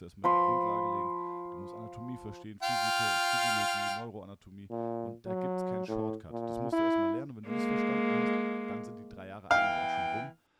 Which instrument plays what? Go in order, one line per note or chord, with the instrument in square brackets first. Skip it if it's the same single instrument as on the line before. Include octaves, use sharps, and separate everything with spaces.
[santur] F3 B5 C6
[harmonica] F4 F5 G5
[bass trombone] A#2
F#3
A2
A#2
E4
[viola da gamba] G#3 A#3
[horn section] E3 B3 G5 [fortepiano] F5